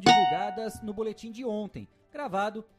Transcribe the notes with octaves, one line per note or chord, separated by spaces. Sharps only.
F#5 A#5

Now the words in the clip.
divulgadas no boletim de ontem, gravado